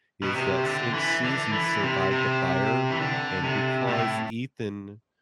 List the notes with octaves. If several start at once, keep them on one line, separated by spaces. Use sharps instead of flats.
B2
C3
D3
E3
D3
E3
C3
C3
E3
D3
C3
A2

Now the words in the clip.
is that since Susan survived the fire, and because Ethan